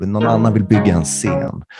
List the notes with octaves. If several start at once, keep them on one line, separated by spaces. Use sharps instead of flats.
E3 G#3 D#4 A#4
C#3 G#3 D#4 F#4
C#3 F#3 C#4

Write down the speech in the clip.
Någon annan vill bygga en scen.